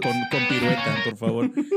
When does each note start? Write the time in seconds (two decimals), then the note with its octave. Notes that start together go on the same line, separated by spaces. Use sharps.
0.03 G5
0.32 B3
0.49 D4
0.63 A#3
0.78 C#4
0.96 A#4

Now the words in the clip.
con, con pirueta, por favor.